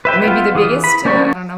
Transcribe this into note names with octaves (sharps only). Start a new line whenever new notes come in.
B4 E5 G5
B3 F4
E3 G#4 D#6
B5
A#3 C#4 C5 D5 C#6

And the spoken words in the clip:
Maybe the biggest. Uh, I don't know.